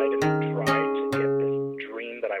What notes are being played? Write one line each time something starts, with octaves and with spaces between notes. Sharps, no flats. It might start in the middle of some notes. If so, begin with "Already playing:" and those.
Already playing: C#4 G#4
D#3
C#4 G#4 D#5
C#3